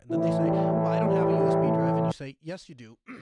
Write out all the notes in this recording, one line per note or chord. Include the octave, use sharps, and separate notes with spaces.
A2 E3 E4
G3
A3
G3
G3
A3